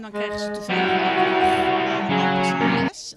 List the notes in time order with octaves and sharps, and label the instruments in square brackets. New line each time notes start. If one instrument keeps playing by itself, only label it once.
[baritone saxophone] G#3 [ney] D#5
[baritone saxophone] F#3 [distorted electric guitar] G3 E4 [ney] F#5
[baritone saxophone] F#4
[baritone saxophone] C#3 [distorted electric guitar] F#3 [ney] G#5
[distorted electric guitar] F#2 C3 [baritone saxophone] A#3